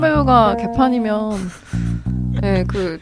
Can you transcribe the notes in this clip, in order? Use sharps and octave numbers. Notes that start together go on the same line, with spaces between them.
C#2
A#3
A#1
B1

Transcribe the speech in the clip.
배우가 개판이면 네, 그